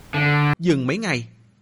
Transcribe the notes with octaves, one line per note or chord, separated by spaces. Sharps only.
D3